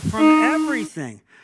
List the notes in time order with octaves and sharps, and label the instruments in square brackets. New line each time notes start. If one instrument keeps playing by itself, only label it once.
[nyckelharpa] D#4